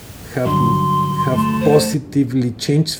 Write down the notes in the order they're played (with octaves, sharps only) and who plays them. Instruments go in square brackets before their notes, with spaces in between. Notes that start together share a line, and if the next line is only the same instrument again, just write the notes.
[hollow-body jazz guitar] G2 D3 F#3 [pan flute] C6
[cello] A3
[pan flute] C5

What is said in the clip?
have have positively changed.